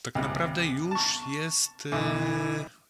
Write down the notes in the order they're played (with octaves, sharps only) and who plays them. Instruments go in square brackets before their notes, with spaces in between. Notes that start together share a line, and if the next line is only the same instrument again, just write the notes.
[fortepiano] C#2 C3
A5 C#6
[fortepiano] B1 E3 [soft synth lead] E4